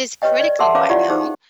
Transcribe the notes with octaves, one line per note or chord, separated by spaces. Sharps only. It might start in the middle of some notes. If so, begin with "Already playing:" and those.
G4 B4 C#5 D#5 G5
D5
G#4 A#4 E5 F#5 A5 C6
C#4 B4 C#5 F5 A#5 D6
E4 F4 G4 D5 F#5
D#4 G4 G#4 C5